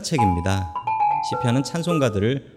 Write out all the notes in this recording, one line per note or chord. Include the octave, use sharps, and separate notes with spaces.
G#5 B5
B5
A5
G#5
F#5 A5
B4
A4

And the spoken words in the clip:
책입니다. 시편은 찬송가들을